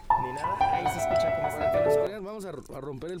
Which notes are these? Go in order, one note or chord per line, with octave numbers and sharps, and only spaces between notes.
A5
B5
G5
F#5
F#5
E5
E5
E5
F#5
E5
D5
A4